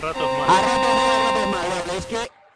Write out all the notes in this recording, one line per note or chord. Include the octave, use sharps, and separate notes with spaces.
C4 A#5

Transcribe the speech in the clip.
ratos mal. A ratos bien, a ratos mal, vale, es que...